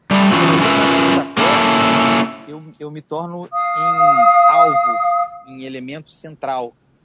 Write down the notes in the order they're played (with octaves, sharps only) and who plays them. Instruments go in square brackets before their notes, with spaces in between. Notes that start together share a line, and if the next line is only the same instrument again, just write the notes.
[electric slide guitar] G3 A3
E3 F#3 G3 B3 C#4 F4
C#4 F4 A#4 B4 E5
A#3 C#4 E4 A4
[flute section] F5 D#6